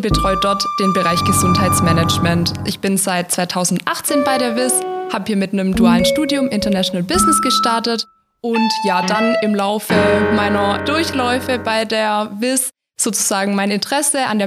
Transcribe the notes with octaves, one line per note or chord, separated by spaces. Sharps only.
G#1 D6
F#1 G#2
D5
F#4
A#3
E3 C#5
F#3
G#3 F4 E6
A5
F#3
E5
F#1 G3 D#4 G#4